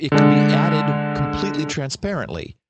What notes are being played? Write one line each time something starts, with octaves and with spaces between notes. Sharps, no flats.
D3 G#3 D4